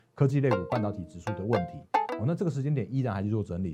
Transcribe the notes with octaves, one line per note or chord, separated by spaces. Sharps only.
A#4 C5
A3 D#4
F3
C5 D5 F5
G#3 G#4 A4
B3 E4